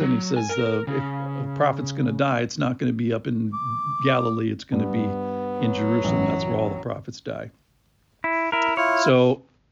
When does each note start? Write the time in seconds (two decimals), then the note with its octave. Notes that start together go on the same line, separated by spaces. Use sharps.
0.01 F#3
0.36 G#5
0.49 A#4
0.87 C#3
3.53 D6
4.72 G2 B3
5.59 F#3
6.04 A1 F#2
8.24 E4
8.52 E4 A#4
8.77 E4 F4 C#5